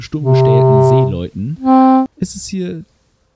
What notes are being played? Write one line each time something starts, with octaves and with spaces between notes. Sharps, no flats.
C3
C4